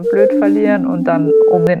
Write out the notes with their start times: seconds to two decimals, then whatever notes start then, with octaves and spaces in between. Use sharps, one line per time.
0.04 A#4
0.17 C5
0.30 D4
0.44 D4
0.64 C4
0.91 D4
0.98 C4
1.12 D4
1.25 A4